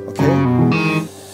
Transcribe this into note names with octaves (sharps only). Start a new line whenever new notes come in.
F#2 C#3
B2
E3 G#3
D#3